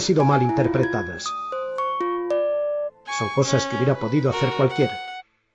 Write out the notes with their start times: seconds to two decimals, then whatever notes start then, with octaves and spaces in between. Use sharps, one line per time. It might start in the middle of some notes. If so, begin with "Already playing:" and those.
0.20 G#5
0.49 E4
0.64 F4
0.83 G#6
1.26 D#6
1.52 C5
1.78 C#6
2.01 F4
2.31 D5
3.06 G#5 C#6
3.44 C#4
3.95 B4
4.29 F#4 A#4
4.70 F#5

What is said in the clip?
sido mal interpretadas. Son cosas que hubiera podido hacer cualquiera.